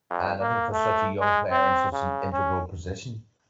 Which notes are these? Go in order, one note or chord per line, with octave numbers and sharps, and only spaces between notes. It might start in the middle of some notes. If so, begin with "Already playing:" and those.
F2
A#3
A3
G#3
C4
C#3
C#4